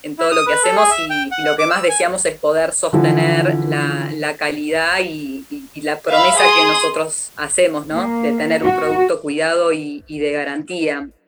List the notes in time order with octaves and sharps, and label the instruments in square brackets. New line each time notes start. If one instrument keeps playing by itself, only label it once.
[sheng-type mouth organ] E4
D#6
B4
A4
G#4
E5
G5
F#5
F#5
D6
E6
G#5
[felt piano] D3 E3 F3
[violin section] E5 F5 B5
G#4 C6 D#6
[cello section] A#3
F#4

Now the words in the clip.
en todo lo que hacemos y, lo que más deseamos es poder sostener la, calidad y, la promesa que nosotros hacemos, ¿no? De tener un producto cuidado y de garantía